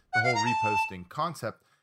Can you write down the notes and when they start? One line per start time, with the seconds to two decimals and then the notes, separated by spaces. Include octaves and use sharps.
0.13 F#5
0.24 F5
0.35 A#5
0.46 A5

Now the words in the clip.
the whole reposting concept